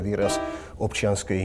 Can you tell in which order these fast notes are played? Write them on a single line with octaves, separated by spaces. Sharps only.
D#4 G4 E4